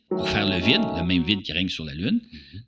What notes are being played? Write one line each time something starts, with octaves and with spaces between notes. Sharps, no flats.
D#2 D#3 F#3 A3 C#4
D#3 A3 C#4